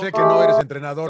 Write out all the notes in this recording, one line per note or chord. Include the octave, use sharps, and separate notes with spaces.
G#3 A3 G4